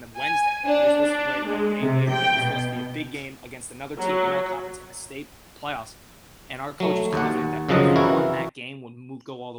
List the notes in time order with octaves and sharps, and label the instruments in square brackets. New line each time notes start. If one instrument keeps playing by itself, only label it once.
[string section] G#5
D4
D4
G#3
C3
G5
B2
[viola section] F#3
[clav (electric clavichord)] F#3 A3
D#2 F#5
F#2 C#3 F3 F#3 D#5 F#5
E3 E4 F#4 A#4